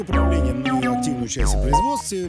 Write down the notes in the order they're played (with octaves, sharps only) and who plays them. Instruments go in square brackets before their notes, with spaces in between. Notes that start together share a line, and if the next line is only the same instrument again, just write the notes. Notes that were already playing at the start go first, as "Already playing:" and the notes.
[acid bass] D2 [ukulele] C#4 D5
[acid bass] C4
B3
G1
[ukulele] A#5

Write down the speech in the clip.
управлением, но и активное участие в производстве